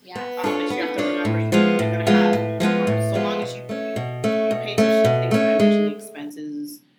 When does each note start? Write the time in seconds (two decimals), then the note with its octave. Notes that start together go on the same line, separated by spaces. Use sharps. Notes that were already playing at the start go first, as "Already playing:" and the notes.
0.16 B3
0.44 D4 F4 A4 C#5
0.70 B3
0.98 D4 F4 A4 C#5
1.25 A2
1.52 F3 G#3 B3 F4
1.79 A2
2.07 F3 G#3 B3 F4
2.33 A2
2.60 F3 G#3 B3 F4
2.87 A2
3.14 F3 G#3 B3 F4
3.42 B2
3.69 A3 C#4
3.96 B2
4.24 A3 C#4
4.51 B2
4.78 A3 C#4
5.05 B2
5.31 A3 C#4
5.60 G#3